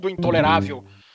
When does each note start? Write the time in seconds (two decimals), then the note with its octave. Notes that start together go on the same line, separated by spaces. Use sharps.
0.18 F3
0.25 B2
0.31 A2
0.38 D3
0.45 G2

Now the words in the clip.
do intolerável,